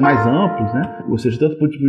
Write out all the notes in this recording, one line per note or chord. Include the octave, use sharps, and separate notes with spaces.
F4 A4 A#4